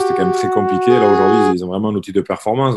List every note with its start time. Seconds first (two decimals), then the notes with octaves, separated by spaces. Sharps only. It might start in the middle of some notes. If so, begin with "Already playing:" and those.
Already playing: F#4 G4
0.88 G#4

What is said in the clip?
C'était quand même très compliqué. Là, aujourd'hui, ils ont vraiment un outil de performance.